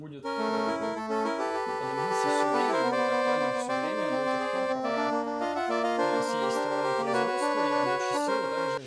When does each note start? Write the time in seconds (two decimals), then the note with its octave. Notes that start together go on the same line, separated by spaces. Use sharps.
0.24 C#4 A#4
0.38 A3
0.52 C#4
0.67 E4
0.81 A3 A#4
0.96 A3 A4
1.09 C#4 A4
1.25 E4 A#4
1.38 G4 A4 B4
1.54 G4
1.68 G4
1.82 G4
1.97 G4
2.10 G4
2.25 D4
2.39 G4
2.53 B3 A4 B4
2.68 E4
2.73 A#4 C5
2.82 B3
2.92 C5 D5
2.97 B3
3.11 B3
3.25 B3
3.40 B3
3.54 B3
3.68 C4 C5 D5
3.83 D#4
3.97 D#4
4.12 C4
4.26 C4
4.40 G#4
4.55 C4
4.68 C4
4.83 A#3 D5 E5
4.97 D4
5.11 A#3
5.26 D4
5.40 F4 D#5 F5
5.55 F4 E5 F#5
5.69 A#3 D5 E5
5.83 F4 D#5 F5
5.98 D4 A#4 C5
6.13 A#3
6.27 A#3
6.41 G4
6.55 D4
6.70 G4
6.84 G4
6.98 A#3
7.07 D5
7.13 F#4 B4 C#5
7.27 F#4
7.41 D4
7.56 D4
7.70 D4
7.85 F#4
8.00 F#4
8.14 D4
8.27 C#4 A#4 C5
8.42 C#4
8.56 C#4